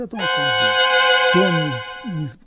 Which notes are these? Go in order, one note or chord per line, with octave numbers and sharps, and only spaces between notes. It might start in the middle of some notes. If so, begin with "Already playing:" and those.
C5 F#5 G#5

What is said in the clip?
о том, что он сделал, то он не, не